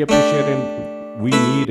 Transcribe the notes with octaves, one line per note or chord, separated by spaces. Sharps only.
A3 D4 G4 D5
A3 E4 B4 E5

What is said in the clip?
appreciate it. We need